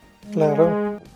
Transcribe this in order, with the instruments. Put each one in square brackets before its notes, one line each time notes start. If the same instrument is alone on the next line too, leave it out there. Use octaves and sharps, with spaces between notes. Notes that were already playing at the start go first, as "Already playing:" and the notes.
[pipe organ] G#3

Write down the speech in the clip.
Claro,